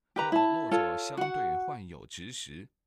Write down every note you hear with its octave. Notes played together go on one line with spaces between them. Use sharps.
G4 B4 A#5
E4 A5
F4 A4 C#5 A5
F#4 F#5